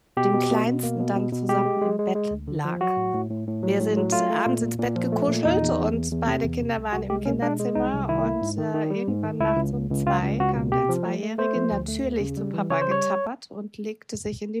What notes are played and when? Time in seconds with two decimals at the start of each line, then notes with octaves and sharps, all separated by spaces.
0.17 B2 G4
0.33 B2
0.51 B2
0.66 B2
0.83 A#3
1.00 B2
1.16 B2
1.32 B2
1.49 G#3 G4
1.65 G#3
1.82 G#3
1.99 G#3
2.15 G#3
2.31 D2
2.48 D3
2.65 F3
2.81 F#3 F#4
2.97 A2
3.14 A2
3.30 A2
3.47 A2
3.63 F#3
3.80 A2
3.97 F#3
4.12 A3 F4
4.30 A3
4.46 A#2
4.62 A#2
4.78 A#2
4.96 F3
5.12 A3
5.28 A#2
5.44 E2 D#4
5.61 E2
5.78 E2
5.94 E2
6.11 E2
6.27 C3
6.43 E2
6.60 C3
6.77 C2
6.93 C2 F#4
7.10 G#3 G4
7.26 B2 C#4
7.42 G#3 D4
7.60 G#3
7.75 C2 D#4
7.93 C2
8.09 D#3 E4
8.25 A#3
8.41 G#2
8.58 D#3
8.74 D#3
8.90 G3
9.08 G#2
9.23 D#3
9.40 C#2 E4
9.56 C#2
9.74 C#2
9.90 C#2
10.07 C#2 F4
10.22 C#2
10.40 C#2 F#4
10.55 B2
10.72 C3 G4
10.89 F3
11.05 A3
11.22 A3
11.38 A3 C5
11.55 F3
11.71 D2
11.88 A3
12.04 D#2
12.20 C#3
12.37 G3
12.54 E3
12.70 C#3 C#5
12.82 C5
12.87 G3 C#5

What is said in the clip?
dem Kleinsten dann zusammen im Bett lag. Wir sind abends ins Bett gekuschelt und beide Kinder waren im Kinderzimmer und äh, irgendwann nachts um zwei kam der Zweijährige natürlich zu Papa getappert und legte sich in die